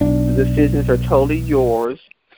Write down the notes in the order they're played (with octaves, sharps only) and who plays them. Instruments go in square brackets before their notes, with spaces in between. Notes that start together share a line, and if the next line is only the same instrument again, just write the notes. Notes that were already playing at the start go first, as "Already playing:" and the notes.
[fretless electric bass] B1 D4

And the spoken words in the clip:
The decisions are totally yours.